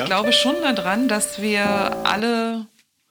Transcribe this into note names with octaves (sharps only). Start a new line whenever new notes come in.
D5
A1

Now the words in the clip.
Ich glaube schon daran, dass wir alle